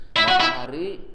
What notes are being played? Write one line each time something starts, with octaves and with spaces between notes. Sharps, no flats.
E4
F#4
E4